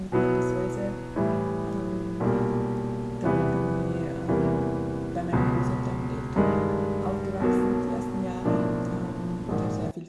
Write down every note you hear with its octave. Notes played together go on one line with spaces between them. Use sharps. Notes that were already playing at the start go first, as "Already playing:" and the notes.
B2 F#3 B3 E4
A2 E3 G3
B1 A#2 G3 A#3
E2 C3 E3 G3 B3
E2 C3 E3 G3 A#3
C#2 B2 F#3
G2 D#3 G#3
B1 B2 F#3 A#3
B1 A2 F3 A#3 D4
A#1 G#2 D#3